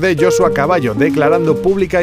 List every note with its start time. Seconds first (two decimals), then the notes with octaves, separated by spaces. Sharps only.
0.19 A#4
0.46 G3
0.71 G4
0.97 C#4
1.24 A#4
1.49 G3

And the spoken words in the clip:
de Joshua Caballo, declarando pública